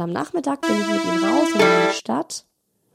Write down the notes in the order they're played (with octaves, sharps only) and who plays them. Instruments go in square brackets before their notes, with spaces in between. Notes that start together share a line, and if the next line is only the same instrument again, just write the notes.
[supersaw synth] E4
[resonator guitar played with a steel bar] G3 A4